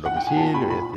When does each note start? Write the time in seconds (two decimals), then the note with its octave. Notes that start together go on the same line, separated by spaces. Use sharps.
0.05 F#5
0.16 G5
0.27 G#5
0.37 A#2 A5
0.54 A#2 B5
0.70 A#2 B5